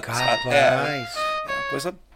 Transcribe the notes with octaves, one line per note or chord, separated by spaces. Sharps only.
A#5
F#5
F5
D#5
C#5